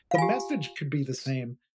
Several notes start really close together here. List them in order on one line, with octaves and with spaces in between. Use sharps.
F5 F4 G#5 G4